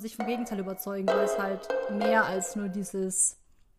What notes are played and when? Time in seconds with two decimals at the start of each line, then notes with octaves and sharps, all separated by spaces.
0.20 F#5
1.08 G#4 C5 E5
1.70 C5
2.01 C5 F5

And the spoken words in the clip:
sich vom Gegenteil überzeugen, weil es halt mehr als nur dieses,